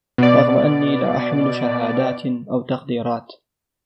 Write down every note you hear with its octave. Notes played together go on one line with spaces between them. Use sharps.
B2 D5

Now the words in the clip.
رغم أني لا أحمل شهادات أو تقديرات.